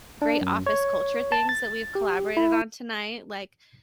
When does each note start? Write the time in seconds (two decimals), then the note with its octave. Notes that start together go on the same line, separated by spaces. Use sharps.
0.22 D4
0.41 F#2
0.66 C#5
1.32 A5
1.49 A6
1.95 G4
2.37 E4